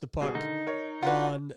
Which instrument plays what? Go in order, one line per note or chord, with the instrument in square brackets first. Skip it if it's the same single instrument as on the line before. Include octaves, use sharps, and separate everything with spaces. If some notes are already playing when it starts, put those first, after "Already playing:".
[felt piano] C2 B2 G#4
[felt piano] D3 D#3 [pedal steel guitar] D#4
[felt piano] A#4 C#5
[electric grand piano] F4 F#4 [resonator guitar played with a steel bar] B4 F#5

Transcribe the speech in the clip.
the puck on